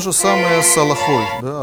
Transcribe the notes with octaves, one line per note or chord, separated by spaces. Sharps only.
A3 F4 B4 C6 B6 D7
A#4 C#5 F5 A5 B5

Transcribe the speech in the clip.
же самое с Аллахой. Да?